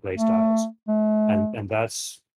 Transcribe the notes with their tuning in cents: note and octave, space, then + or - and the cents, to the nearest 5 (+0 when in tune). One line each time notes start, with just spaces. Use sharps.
A3 +20
A3 -45